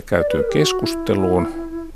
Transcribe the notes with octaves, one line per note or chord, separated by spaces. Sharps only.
D5
B4
A#4
G4
F#4
E4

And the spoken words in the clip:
käytyyn keskusteluun,